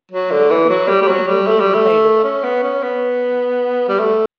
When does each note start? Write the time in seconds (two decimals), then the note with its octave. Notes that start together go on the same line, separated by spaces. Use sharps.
0.12 F#3
0.31 D3
0.50 E3
0.70 F#3
0.88 G3
1.02 G3
1.08 F#3
1.27 G3
1.46 A3
1.60 G3
1.74 A3
2.24 C#4
2.44 B3
2.63 C#4
2.83 B3
3.88 G3
3.99 A3